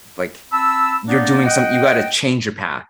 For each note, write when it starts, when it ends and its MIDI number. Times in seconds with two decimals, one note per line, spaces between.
0.52 0.96 60
0.52 0.96 81
0.52 0.96 83
0.52 0.96 88
1.08 1.42 58
1.08 1.42 59
1.08 1.42 62
1.08 1.42 63
1.08 1.42 74
1.44 2.10 75
1.44 2.10 78
1.44 2.10 79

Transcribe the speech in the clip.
like you're doing some you got to change your path.